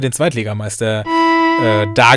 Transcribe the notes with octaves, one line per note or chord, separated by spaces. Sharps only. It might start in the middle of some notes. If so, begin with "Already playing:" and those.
E4 B5